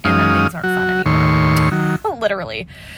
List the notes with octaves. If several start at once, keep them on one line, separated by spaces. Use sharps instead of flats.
F#2 G#3 C#4 D#4 F5 D#6
F#3 F#4
D#2 A2 D#3 C#5 C6 C#6
D#3 F#3